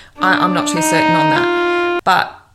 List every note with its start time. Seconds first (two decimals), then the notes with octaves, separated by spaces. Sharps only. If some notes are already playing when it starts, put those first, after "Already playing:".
0.19 D4
0.76 D#4
1.36 F4